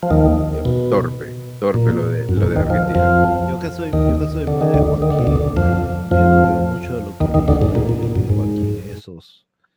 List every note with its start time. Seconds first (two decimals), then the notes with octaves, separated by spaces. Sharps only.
0.03 F3
0.11 D#2 D#3
0.65 B2
1.74 A#2
2.29 F#2
2.37 G#2
2.43 A#2
2.56 D#2 D#3
2.70 F3
2.95 F2 F3
3.93 D#2 D#3
4.47 D3
4.61 D#3
4.74 D2 D3
5.02 D#3
5.11 D3
5.19 B2
5.27 D2 D3
5.57 F2 F3
6.11 F2 F3
7.20 D#2 D#3
7.34 D#2 D#3
7.48 D2 D3
7.62 G#2
7.75 A#2
7.89 A#2
8.03 A#2
8.15 F#2
8.30 G#2